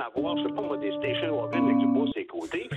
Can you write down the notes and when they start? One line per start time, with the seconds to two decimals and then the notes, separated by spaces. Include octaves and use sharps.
0.16 D4 D5
0.63 D5
1.03 A#2 D5
1.53 B3 C#4 F5